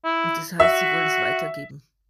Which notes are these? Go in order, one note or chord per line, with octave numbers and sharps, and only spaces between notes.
E4
F#4 E5